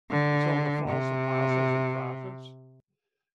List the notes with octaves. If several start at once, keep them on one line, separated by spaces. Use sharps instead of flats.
D3
C3